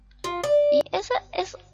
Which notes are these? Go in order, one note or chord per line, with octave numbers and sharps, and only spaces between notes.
F4
D5